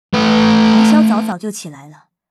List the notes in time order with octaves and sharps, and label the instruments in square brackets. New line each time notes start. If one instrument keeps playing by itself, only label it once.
[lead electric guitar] A3 B4